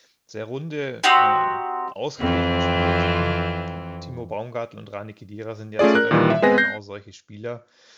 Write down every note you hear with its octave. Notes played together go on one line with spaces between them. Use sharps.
C4 D#4 F#4 G4
F2 E3 C4
A3 C#4 F4 G#4 D5
A#4 F#6
A#2 D#3 E3 G3
E5
G#3 B3 C4 B4 G#5 A#6
G6 A#6 C7